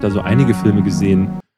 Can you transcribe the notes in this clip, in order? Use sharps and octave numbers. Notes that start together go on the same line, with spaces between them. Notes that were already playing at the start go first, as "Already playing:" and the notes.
Already playing: F2 C#4
A#4
F#3
F#3
D#3
A#3
F2
F#3